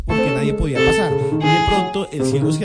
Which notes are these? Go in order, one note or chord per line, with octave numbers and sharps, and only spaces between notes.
A3 A4
C4
C#4
A3
G#3
C3 A4
C#3
C#3
D#3
D#3 G#4
E3
F#3
C3
C#3
D#3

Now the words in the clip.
porque nadie podía pasar. Y de pronto el cielo se